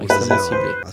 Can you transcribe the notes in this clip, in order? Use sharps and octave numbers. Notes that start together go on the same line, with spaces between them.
B4
B4
C5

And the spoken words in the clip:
extrêmement ciblées. Ah,